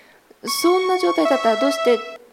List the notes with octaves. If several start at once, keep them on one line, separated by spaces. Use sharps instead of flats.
C#6
E5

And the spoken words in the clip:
そんな状態だったらどうして